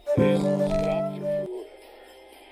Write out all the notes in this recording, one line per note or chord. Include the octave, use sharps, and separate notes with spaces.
D5
D3 G3 D4 C5
D5
D5
E5
D5